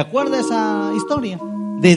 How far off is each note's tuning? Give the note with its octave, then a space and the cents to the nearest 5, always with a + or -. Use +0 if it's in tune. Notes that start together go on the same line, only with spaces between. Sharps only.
D#4 +0 F#4 +30 A#4 -15
G#3 +0 E4 +0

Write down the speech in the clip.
acuerda esa historia? De